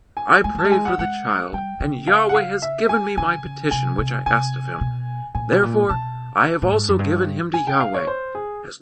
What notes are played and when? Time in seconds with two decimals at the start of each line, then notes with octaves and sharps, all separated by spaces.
0.17 G#5
0.44 G#3 G#5
0.55 G3 A5
0.64 G#3
0.72 G#5
0.85 G3 F#5
0.98 G#3 F#5
1.53 G3 G5
1.80 C#3
2.08 F5
2.29 F#5
2.35 F5
2.62 E5
2.89 G#5
3.17 D3 G#5
3.44 C#3
3.71 C3 G#5
3.98 C3
4.26 C3 G#5
4.81 B2
5.35 A#2 G#5
5.52 B2
5.63 A#2
5.89 B2 A5
6.62 A2
6.72 G#2
6.89 F#2
6.99 G2
7.54 G#5
7.67 G5
7.80 F5
7.94 C#5
8.07 C5
8.35 G#4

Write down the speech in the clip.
I prayed for the child, and Yahweh has given me my petition which I asked of him. Therefore I have also given him to Yahweh. As